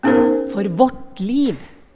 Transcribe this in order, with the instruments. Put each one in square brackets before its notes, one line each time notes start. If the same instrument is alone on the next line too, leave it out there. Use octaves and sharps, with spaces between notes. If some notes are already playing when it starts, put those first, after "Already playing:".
[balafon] B3 C#4 D#4 G#4 A#4 C5